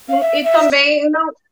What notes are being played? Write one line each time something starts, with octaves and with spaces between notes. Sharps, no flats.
F5
E5
E5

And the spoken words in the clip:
e também não